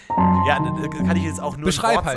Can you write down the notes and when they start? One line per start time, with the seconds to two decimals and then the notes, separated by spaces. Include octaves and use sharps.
0.10 A#5
0.17 F#2 A5 C6
0.59 D#3
1.00 F#2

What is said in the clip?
ja, kann ich jetzt auch nur Beschreib halt.